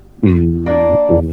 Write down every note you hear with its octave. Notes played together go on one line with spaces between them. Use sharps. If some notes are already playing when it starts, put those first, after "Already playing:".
A#3 D4 D5